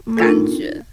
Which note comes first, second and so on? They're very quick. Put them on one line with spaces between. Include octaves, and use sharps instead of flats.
A4 F4 A#4 D4 D#4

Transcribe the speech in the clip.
感觉。